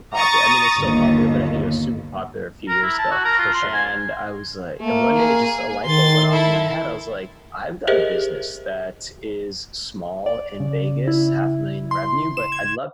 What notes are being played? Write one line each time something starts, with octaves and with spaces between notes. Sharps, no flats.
A#5 C#6 D#6 A6
G1 D#2
A#4
E4
A5
F#4
A#4
F4
C6
G#5
A3 A#3
G#4
D#3 C6 A6
E4 A4
G4 G#4 A#4 C5 D#5 E5
D5
C#3
E4
C6
E7
G#6